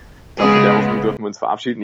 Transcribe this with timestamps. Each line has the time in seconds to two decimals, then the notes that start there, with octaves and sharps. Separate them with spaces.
0.38 C#3 G#3 B3 G#4